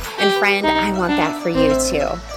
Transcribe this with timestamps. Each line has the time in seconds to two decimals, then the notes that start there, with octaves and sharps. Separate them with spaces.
0.18 G4
0.64 D#4
1.09 D4
1.55 C4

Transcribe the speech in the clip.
And friend, I want that for you too.